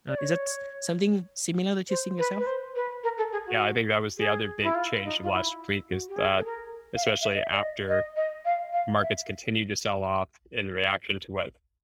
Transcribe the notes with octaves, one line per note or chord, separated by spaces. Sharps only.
D5
C#5
C5
B4
B4
C5
B4
A#4
A4
G#4
F#4
G#4
E4
F4
D#4
F4
E4
F#4
G4
G#4
A4
A#4
F5
E5
E5
D#5
E5
D5
D#5
D#5
D#5
F5
F5
E5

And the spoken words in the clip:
Uh, is that something similar that you're seeing yourself? Yeah, I think that was the other big change of last week is that, especially after markets continue to sell off in reaction to what